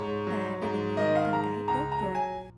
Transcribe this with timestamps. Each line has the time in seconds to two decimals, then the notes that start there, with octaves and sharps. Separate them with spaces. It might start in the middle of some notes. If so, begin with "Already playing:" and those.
Already playing: G#2 C#5
0.27 F#3
0.62 G#2
0.97 D#3 D#5
1.15 F5
1.33 G#2 A#5
1.68 C#2 A#5
1.92 A#5
2.03 F#3
2.15 G#5